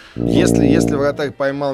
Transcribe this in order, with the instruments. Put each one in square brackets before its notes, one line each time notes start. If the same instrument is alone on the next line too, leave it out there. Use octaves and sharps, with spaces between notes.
[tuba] A#1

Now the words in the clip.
Если, если вратарь поймал